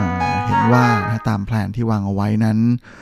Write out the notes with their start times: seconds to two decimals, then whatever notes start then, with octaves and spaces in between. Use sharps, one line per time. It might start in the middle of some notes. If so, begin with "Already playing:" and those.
Already playing: B3
0.20 G#5
0.51 C#4 A#5
0.62 B3
0.72 A#4
0.82 G#4 G#5
1.02 D#4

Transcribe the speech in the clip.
เห็นว่าตามแผนที่วางเอาไว้นั้น